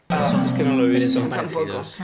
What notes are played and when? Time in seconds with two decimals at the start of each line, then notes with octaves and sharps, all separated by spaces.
0.10 F3
0.20 G3
0.29 A#3
0.37 C4
0.95 A#3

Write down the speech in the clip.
Ah, Son- es que no lo he pero visto. son parecidos.